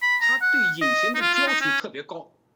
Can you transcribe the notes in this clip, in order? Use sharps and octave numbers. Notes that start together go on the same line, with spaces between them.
B5
A#5
F#5
D#5
D#4
F4
F4
D#4
C#4